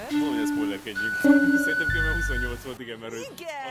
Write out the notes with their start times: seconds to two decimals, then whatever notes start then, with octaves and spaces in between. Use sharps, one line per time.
0.10 D4
0.96 F#6
1.24 C#4 D4
1.89 G1 A6